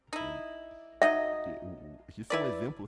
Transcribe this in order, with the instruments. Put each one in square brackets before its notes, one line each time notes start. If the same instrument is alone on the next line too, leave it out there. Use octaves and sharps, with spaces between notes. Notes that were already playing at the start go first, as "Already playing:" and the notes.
[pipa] D#4 E4
[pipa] F#3 D#4 D#5 [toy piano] E5
[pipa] E4 B4 D5